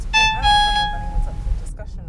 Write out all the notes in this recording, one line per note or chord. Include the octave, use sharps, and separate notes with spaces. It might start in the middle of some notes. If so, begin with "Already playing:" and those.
A5
G#5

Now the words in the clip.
to point out, I don't know if anyone's up for discussion